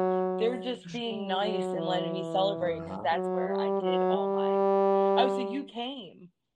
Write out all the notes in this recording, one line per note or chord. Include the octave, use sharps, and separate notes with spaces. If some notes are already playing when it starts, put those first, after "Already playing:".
Already playing: F#3
G3
F#3
E3
F#3
G3
F#3
G3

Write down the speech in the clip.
They're just being nice and letting me celebrate because that's where I did all my. Oh, so you came?